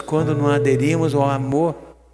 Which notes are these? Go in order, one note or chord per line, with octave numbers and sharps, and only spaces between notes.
B2 A3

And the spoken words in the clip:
quando não aderimos ao amor